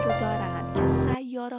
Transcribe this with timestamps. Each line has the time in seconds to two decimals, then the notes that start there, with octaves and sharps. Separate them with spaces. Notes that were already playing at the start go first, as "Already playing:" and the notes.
Already playing: F1 F2 C5 D5
0.09 F5
0.75 F1 F2 D#3 G3